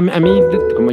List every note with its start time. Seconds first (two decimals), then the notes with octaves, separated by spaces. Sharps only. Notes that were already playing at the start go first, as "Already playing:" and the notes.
0.23 B4
0.53 A4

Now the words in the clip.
a mí, como